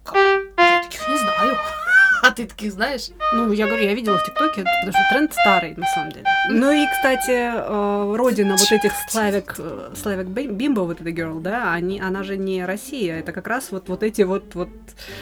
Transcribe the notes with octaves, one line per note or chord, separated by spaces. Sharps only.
G4
F4
D#5
D#5
C#5
D#5
D#5
F5
G5
F5
G5
G5
G5
G#5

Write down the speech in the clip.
Я таких не знаю. А ты таких знаешь? Ну, я говорю, я видела в ТикТоке, потому что тренд старый, на самом деле. Ну и, кстати, э, родина вот этих славик, э, славик Би- бимбо, вот эта girl, да, они, она же не Россия, это как раз вот, вот эти вот, вот